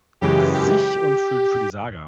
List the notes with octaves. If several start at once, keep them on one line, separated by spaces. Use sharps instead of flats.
F#2 C#3 E3 G#3 G4
G4